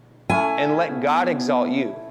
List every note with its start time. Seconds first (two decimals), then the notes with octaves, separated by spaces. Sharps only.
0.30 A3 C#4 E4 G#5
0.89 B3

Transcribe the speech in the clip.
and let God exalt you.